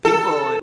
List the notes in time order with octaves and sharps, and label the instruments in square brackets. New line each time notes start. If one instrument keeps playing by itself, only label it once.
[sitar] A4